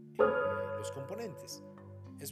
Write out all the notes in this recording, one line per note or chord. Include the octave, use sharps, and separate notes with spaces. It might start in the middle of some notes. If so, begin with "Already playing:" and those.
A4 B4 C#5 D#6 F6